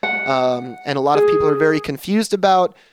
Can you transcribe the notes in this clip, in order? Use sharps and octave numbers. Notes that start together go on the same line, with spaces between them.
F#5
G#4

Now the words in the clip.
Um, and a lot of people are very confused about